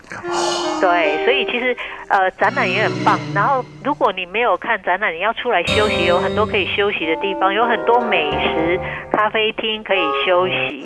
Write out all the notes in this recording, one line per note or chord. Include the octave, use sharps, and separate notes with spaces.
F4
D#4
G4
B2 F#3 F#4 C#6 E6 F6
D3 D#4 B5 C7
D2 G2 G3 C4 C#5 D#5
D4 E4
B2 G4 A#4 C5
F#3 A#3 B3
D2 C3 F3
G#4 C#5
C3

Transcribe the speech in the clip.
哦、对，所以其实呃展览也很棒。然后如果你没有看展览，你要出来休息，有很多可以休息的地方，有很多美食咖啡厅可以休息。